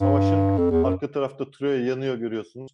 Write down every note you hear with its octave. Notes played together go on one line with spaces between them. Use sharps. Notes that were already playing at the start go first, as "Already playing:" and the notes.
Already playing: G2
F2
E2
F#2